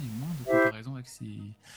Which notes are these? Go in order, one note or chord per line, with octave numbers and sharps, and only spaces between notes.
E4 G4 C5 E5